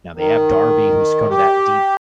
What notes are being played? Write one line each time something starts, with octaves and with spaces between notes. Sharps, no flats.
D#3
G4